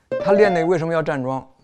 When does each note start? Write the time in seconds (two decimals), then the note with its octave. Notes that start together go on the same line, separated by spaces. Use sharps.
0.12 C5
0.20 D5
0.28 G#5
0.36 E5
0.44 F5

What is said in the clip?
他练那为什么要站桩？